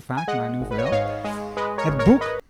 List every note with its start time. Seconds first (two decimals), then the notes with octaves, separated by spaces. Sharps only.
0.17 G#5
0.28 G#3 D#5 F#5
0.61 G#1
0.71 B4
0.78 C#5
0.85 D#5
0.92 G#2 C#5 F5
1.24 G#3
1.57 G#3 B4 D#5
1.78 A#4 C#5
1.89 G#1
1.99 A#4 C#5
2.21 B4 D#5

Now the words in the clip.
vaak, maar nu even wel. Het boek